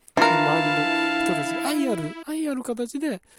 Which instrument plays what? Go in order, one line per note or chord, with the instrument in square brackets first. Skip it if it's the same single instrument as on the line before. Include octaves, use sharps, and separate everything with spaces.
[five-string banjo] E3 A#4 [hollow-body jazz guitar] D4 F4 [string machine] E4 [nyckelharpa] F5 A5